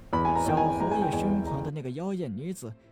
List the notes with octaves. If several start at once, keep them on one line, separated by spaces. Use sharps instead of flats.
E2 B5
G#5
A#5
E2 G5
G#5
G#3 A#5
G#5
G5
E2 G#5
A#5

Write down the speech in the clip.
小侯爷身旁的那个妖艳女子